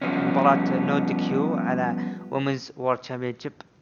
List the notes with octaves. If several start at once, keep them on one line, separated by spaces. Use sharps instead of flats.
F3 G3 B3 C#4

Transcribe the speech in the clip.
مباراة no DQ على Women's World Championship